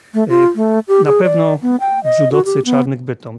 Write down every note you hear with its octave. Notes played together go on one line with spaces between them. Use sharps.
A3
F4
A3
G4
G#4
D5
B3
G5
D#5
F#4
G4
B3